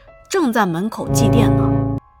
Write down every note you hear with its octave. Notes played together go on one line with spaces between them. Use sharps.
A1 C#3